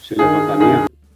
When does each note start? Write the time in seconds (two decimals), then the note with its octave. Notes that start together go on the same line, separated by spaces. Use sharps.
0.19 G2 D#3 G#4
0.60 G2 D#3 G#4